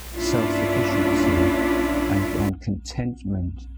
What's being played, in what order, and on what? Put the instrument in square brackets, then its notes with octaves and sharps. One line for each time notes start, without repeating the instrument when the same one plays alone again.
[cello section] G2 A#2 C#4 D4 E4 F4